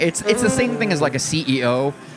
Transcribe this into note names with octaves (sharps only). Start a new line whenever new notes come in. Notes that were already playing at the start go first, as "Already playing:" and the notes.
G#3
B3
C4
C4
D3
B2